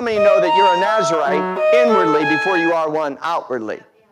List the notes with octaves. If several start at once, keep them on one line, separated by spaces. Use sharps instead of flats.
D#5
A#5
E5
F#3
D#5
A4
G#5